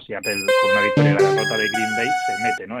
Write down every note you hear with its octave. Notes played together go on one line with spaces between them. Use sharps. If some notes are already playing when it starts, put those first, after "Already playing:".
D#7
C5
D3
G4
G#6
F#5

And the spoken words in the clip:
Seattle con una victoria y la derrota de Green Bay se mete, ¿no?